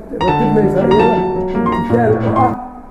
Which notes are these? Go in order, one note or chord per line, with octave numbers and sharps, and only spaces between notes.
A#5
D3 A5
D3
G3
A#3
A#5
F#3 A5
F#3
F#3
A#3
C6
A#3 A#5
A#2
A2
A2
C6